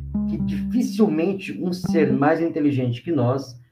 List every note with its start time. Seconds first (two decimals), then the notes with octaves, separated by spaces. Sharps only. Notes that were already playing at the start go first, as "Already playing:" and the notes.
Already playing: C#2 C#3
0.14 G#3
0.39 G3
1.84 F3
1.88 G3
2.10 G#3